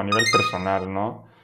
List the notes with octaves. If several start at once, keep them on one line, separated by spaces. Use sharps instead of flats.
D#6
A#6
C7
D#6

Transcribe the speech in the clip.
a nivel personal, ¿no?